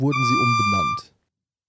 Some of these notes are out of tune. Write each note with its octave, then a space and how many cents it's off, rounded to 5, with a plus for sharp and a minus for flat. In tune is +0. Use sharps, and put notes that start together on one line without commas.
D6 +15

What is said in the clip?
wurden sie umbenannt.